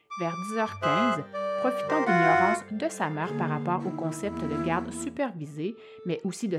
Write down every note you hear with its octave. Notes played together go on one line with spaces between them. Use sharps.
D6
G#4 C5 E5 F#6
D5
G4 A#4 C5
F4 F#4 F#5
D3 A#3 G#4
D#3 E4
E2 A#3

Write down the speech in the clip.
vers 10h15, profitant d'ignorance de sa mère par rapport au concept de garde supervisée, mais aussi de